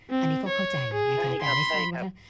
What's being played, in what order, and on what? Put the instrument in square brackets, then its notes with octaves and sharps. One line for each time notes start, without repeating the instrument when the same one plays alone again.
[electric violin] C4
C#5
G#4
B5 C6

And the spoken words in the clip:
อันนี้ก็เข้าใจนะคะใช่ครับแต่ไม่ทราบใช่ครับว่า